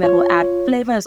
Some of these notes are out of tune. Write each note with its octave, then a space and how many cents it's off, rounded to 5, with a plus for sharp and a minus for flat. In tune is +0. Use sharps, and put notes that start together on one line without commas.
F4 +0 C#5 +0